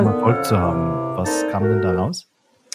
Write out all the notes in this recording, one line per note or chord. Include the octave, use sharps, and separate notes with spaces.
A#2 D3 D#3 B3
F2 C#3 F3 C#4 A4 F#5
C#2 C3 E4
A3 A#3 C4 D#4 D5 A5
A3 F#4 A#4